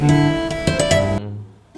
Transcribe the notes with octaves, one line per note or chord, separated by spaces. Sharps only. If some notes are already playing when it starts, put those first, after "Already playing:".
Already playing: D3
E4
E4
C5
D5
G2 E5